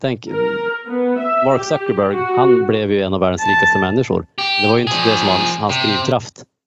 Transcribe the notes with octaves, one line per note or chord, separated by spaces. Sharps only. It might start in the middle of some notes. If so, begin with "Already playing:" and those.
A#4
B3
E5
G4
F#4
A5
G4
F3 G#4
C3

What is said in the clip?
tänker, Mark Zuckerberg, han blev ju en av världens rikaste människor. Men det var ju inte det som var hans, hans drivkraft.